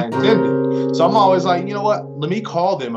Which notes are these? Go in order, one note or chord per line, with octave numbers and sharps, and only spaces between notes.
C#3 C4 G4 A#4 A#5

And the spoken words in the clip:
mm-hmm. intended. So I'm always like, you know what? Let me call them